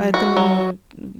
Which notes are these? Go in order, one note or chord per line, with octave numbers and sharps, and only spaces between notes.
F#4
F#3